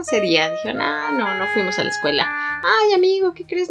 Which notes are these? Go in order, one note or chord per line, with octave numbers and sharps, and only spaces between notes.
D#5
D#5
F5
A#4
G#4
G#4
G#5
D4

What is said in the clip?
Ese día dijeron, ah, no, no fuimos a la escuela. Ay, amigo, ¿qué crees?